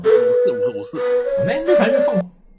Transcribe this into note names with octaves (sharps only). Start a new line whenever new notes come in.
A4
B4
B4
C#5
D5
C#5
D5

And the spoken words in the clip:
对五四五四五四。哦，那那牌就放。